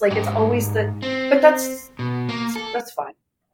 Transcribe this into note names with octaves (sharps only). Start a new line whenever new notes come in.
G#2 G4
C4
B2
A#3
A4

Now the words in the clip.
Like it's always the but that's that's that's fine.